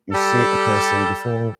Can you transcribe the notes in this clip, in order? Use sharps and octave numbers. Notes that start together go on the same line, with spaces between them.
G3 A4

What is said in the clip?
you see a person, before